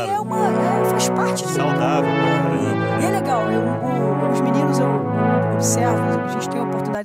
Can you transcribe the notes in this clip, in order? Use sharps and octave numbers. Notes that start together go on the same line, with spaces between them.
B2 F#3 A3
C#3 E3 F#4
A4
A2 E3 G4
F#4
C#3 F#3 E4
D4
A3
B3
A2 E3 B3
B3
C#3 F#3